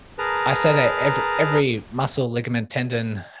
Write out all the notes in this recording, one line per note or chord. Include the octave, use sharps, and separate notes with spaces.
G#4 A#4 B4 A5 A#5